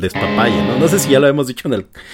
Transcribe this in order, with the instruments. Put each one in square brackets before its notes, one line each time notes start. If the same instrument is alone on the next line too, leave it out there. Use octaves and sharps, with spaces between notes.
[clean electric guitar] G2 [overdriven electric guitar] C#3 C5 [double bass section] G#3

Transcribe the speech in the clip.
despapalle? ¿no? no sé si ya lo hemos dicho en el,